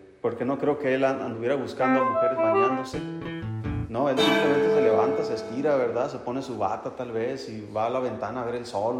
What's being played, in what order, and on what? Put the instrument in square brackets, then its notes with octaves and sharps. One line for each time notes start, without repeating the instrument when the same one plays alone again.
[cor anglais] C4
C5
E5
E4
G4
C4
[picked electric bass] E3
C#3 E3
A2
A#1 E2 A2 D3
[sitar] G2 E4 A4